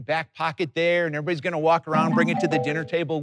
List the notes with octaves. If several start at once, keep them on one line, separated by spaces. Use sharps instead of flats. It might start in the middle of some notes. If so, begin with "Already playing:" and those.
D3 F3 G#3 B3 D#5 G5
A3 B3 A5 C6
D5 F#5 G5
B4 D#5 E5 G5
A4